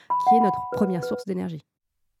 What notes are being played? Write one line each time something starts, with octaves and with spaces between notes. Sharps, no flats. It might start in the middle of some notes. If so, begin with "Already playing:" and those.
B5
F#5
B5
B5
B4
B4
B4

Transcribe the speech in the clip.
qui est notre première source d'énergie.